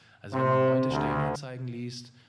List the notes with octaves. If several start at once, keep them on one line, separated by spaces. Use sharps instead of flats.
C3
D2